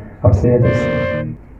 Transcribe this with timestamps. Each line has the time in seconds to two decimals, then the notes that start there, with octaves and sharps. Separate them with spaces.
0.61 C5 D5
0.75 B2 D3 A#3
1.11 A#2 D#3